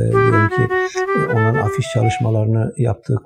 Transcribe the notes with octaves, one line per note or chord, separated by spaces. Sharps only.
G4
E4
F#4
F#4
F#4
G4
B4
A4
A4
G4
E5
F#5